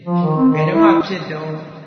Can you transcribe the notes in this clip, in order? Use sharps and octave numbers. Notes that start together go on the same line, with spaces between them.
F3
D#3
C4
D#3
E4